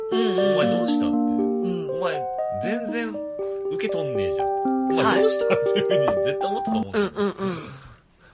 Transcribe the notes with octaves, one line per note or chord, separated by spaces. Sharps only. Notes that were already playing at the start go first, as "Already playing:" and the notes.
Already playing: A4
F#4
D5
A#3
D4
A#3
G4
G4
C5
F#5
D#5
A#3
D#4
D5
G4
G4
D5
G4
G5
C4
G4
D5
A#4
G4
D5
G4
G5
A3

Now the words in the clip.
うんうん、うん。お前どうしたって。うんお。前、全然受け取んねえじゃんって。おはい前どうしたっていうふうに絶対思ったと思うんだうんよ、うんうん。